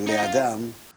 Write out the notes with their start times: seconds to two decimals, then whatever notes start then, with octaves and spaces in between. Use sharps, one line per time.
0.07 D#4
0.23 F4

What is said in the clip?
לאדם,